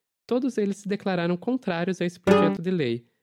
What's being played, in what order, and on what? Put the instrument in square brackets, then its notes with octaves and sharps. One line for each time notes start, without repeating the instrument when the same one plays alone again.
[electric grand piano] G3 [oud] D4 G#4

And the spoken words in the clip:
todos eles se declararam contrários a esse projeto de lei,